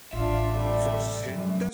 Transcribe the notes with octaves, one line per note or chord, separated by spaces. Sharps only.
A1 D4 F4 E5
C3 G3 A3
F#2